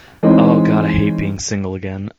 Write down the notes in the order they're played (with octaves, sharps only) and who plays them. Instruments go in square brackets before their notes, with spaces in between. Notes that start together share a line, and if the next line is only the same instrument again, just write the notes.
[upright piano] E3 G#3 C4 C#4 D#4